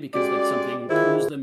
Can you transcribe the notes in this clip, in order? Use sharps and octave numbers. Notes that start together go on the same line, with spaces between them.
G#3 C#4 F#4 G4 D5 D7
D#3 E4 F4 G#4 C5